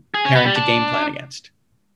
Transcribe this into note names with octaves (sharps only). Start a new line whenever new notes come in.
G#4
C#4
B3
G3
D4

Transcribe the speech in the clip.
pairing to game plan against